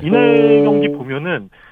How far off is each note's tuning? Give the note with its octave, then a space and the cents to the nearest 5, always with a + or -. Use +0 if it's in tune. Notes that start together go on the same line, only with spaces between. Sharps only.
D3 -30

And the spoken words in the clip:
이날 경기 보면은